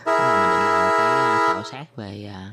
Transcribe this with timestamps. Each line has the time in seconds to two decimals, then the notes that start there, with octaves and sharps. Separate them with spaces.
0.07 E4 G#4 A#4 E5